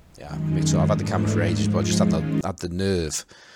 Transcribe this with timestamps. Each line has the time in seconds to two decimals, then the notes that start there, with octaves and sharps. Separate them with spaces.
0.23 F#2 D#3 G#3
0.83 G#2 E3 A3 D4
1.44 G#2 F3 G#3
2.04 D#3 G#3 C#4 F4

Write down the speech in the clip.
Yeah. Me too. I've had the camera for ages, but I just haven't had the nerve